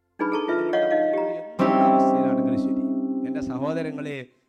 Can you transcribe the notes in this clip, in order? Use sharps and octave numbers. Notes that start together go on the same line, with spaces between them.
D4 D#4 G#4 B4 B5
G#4 A4 A5 A#5 C#6
F4 B4 E5
C#5 D#5 F5 F#5 C#6
D#4 D#5 F5
G4 A#5
G3 C4 C#4 D#4 E4 G4